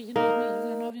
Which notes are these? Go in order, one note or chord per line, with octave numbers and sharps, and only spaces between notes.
A#3 D#4 A#4